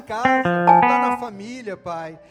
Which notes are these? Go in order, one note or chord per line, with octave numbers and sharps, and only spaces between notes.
C4
F3
G#5 A5
B3